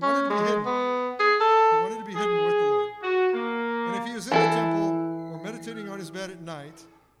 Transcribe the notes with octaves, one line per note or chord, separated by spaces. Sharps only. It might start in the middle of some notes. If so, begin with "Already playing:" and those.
C#4
G#3
B3
G#4
A4
G#4
F#4
A#3
E3 E4 A4